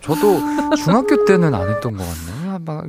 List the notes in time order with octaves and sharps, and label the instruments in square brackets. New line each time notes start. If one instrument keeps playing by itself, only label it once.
[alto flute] D4
G#4
D5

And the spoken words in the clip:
저도 중학교 때는 안 했던 것 같네.